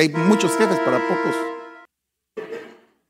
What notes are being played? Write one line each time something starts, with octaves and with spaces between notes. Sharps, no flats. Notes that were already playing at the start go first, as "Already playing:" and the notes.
E4 F4 A#4 E5